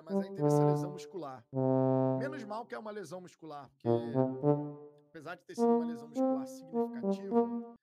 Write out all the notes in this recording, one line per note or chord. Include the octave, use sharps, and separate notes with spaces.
G3
D3
C3
A#2
C3
D3
A#3
C4
A#3
G3
A#3